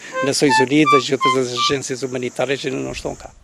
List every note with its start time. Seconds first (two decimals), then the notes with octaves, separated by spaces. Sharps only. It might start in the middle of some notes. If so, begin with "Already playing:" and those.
0.14 C5
0.50 A5
0.86 D6
1.22 C6
1.58 D6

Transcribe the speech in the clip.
Nações Unidas e outras agências humanitárias ainda não estão cá.